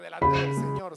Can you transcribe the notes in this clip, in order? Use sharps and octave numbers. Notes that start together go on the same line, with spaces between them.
C#3 B5
G#3